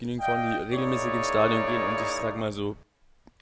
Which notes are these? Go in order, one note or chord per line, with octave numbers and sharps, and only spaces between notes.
D5 D#5 F5 G5
A#3 D#4 E4 G#4 C#5 D5